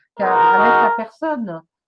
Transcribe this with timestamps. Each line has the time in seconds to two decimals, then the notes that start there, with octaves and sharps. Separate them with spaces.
0.19 G#3 B3 D#4 F#4 A#4
0.56 G#3 D#4 F#4